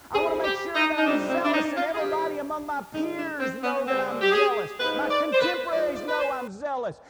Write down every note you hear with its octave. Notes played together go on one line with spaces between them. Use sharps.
F2 C3 G3 G#4
G4
D#4
D#4
F2 C3 G3 D4
C4
D4
D#4
F4
G#4
F2 C3 G3 G4
G2 D3 G#3 D#4
D4
C4
B3
G2 D3 G#3 C4
G4
G#4
G#2 F3 G#3 B4
D5
C5
B4
G#2 F3 G#3 D5
D5
B4
C5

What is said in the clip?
I want to make sure that I'm zealous and everybody among my peers know that I'm zealous. My contemporaries know I'm zealous.